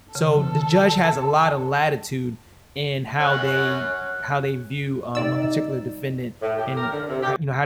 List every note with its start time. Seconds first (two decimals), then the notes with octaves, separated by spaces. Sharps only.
0.15 C#3 A4
3.20 C#4 F#5
5.15 C3 D#4 D5 E6
6.42 A2
6.58 G4
6.77 A#4
6.93 D3
7.09 C3
7.23 G4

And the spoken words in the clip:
So the judge has a lot of latitude in how they how they view um, a particular defendant and how- you know how